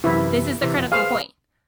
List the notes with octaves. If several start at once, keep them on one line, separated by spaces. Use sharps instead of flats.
F#2 C3 E3 E4
C3 E3
F2
G#4 B4 C5 F5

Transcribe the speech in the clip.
this is the critical point.